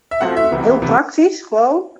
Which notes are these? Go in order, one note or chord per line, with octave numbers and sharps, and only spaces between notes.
E5
B2 A3 C4 F#5
E5
C2 C3 E3 B3
C3 E3 B3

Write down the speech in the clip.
En heel praktisch gewoon.